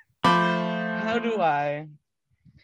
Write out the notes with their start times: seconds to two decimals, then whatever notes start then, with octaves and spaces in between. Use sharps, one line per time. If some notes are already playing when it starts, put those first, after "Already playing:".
0.24 F3 A3 C5 B5 D6